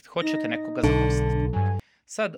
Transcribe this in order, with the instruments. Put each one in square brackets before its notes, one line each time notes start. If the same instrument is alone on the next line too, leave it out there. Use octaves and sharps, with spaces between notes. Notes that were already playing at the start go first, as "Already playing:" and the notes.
[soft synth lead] D#4 [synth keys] A#6
[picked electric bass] B1 [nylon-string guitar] D3 [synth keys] D4 A5
[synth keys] G2 F#3 [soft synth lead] G#5